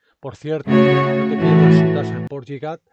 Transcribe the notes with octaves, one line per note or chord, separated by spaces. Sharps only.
C#3 A3 F#4 C#5
A2 E3 A3 F#4